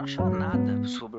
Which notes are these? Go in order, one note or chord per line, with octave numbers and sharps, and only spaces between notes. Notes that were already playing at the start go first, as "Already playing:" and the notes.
Already playing: C#3
G2 F#3
G#2
G2
G#2 B3